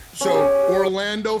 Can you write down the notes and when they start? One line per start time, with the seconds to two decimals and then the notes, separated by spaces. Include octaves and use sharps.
0.21 C#4
0.27 G#4
0.34 G4
0.41 C#4